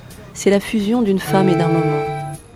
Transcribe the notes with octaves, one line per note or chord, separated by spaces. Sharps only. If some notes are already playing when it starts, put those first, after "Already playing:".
D3 E4 A4 G5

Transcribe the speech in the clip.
C'est la fusion d'une femme et d'un moment.